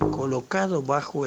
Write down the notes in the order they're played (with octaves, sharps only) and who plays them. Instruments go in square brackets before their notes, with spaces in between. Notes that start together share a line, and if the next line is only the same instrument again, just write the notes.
[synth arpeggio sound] G#1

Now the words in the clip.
colocado bajo